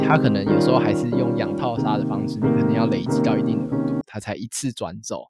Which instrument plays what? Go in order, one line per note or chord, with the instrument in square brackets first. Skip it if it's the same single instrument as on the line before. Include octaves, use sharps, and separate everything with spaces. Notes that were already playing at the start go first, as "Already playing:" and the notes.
Already playing: [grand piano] C3 D#3 G#3 C4 G4
D#3 G3 C#4 F4
D#3 G3 C#4 F4
C3 D#3 A#3
C3 D#3 A#3
C3 D#3 A#3 C#4
C3 D#3 A#3 C#4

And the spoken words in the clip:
他可能有时候还是用养套杀的方式，你可能要累积到一定的额度，他才一次转走。